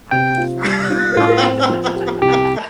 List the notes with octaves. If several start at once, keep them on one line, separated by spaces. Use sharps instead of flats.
C3 G5
F4
G3
F4
A2 F4
C4
F3
G4
C2 G4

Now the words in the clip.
Ah, hija de su.